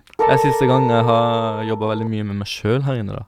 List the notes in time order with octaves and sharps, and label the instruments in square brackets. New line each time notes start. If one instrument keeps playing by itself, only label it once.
[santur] A4 A#4 D5 A5